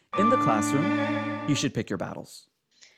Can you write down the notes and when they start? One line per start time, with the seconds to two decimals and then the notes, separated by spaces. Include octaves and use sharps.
0.14 A2 D4 D6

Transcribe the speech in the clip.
in the classroom? You should pick your battles.